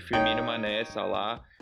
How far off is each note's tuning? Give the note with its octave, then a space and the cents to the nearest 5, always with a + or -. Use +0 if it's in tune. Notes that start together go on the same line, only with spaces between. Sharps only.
D#4 -5 C#5 +0 G5 -10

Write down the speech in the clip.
Firmino, Mané, Salah